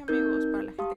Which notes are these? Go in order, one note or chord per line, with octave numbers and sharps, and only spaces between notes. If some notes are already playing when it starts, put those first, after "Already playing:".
C4 D#4 A#4 G6
G4 F5 A5 C6 D#6